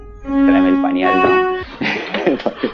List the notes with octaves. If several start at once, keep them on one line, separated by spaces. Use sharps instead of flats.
C#4
F#4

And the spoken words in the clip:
tráeme el pañal, ¿no?